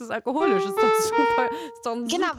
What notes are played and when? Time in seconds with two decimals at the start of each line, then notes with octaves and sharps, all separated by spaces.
0.41 G4
0.78 A4
1.13 A#4